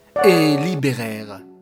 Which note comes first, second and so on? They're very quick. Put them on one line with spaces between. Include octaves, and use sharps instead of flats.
D5 F#5 C#5 G#4